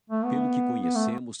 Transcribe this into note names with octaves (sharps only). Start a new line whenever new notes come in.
A3
B3
B3
A3